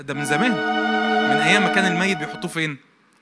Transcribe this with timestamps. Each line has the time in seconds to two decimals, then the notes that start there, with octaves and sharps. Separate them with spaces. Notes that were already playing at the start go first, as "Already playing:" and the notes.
0.12 A3 D#4 F#5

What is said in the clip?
ده من زمان. من أيام ما كان الميت بيحطوه فين؟